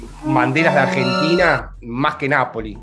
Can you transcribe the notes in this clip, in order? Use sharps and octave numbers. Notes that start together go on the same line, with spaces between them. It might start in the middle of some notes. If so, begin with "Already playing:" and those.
D#4
F#3 E5 A5
D5 E6 F6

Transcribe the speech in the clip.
banderas de Argentina más que Nápoles.